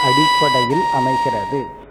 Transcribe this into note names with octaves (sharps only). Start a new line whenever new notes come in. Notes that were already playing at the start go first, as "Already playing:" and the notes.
Already playing: B5
A#5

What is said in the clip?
அடிப்படையில் அமைகிறது.